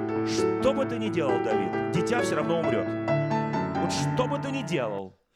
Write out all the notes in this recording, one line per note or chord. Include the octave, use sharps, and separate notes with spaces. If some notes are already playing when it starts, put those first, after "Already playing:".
Already playing: A2 A3 F#4 G4
A4
A2
F#3 A4
A3
A2
A2
F#3 G4
A3 G4
A2 G4
A2 A4
F#3 C#5
A3
A2 E5
A2
D3 E5
A3 A5
F#2 A5
F#2 G5
D3